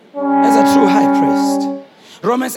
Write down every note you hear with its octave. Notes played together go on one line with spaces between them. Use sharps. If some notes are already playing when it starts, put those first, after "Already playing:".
G3 C#4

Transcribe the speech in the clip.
as a true high priest. Romans